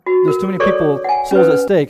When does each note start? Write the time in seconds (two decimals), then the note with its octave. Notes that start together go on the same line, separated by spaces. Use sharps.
0.06 F#4
0.28 A#4
0.60 G#4 A4 C#5 D5 C#6
1.04 F#5 G#5
1.31 C#4 B4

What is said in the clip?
There's too many people, souls at stake.